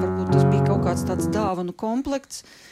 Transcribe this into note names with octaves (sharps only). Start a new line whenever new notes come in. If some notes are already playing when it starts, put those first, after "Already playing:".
Already playing: F#2
F#2 C#3
E2
E3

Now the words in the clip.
Varbūt tas bija kaut kāds tāds dāvanu komplekts,